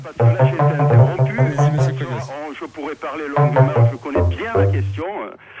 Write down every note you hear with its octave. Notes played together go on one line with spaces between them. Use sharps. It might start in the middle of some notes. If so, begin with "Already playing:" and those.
A#2
C3
D3
D3
A#2
C3
C3
C3
D3
C3
D3
C3
A#2
F2
G2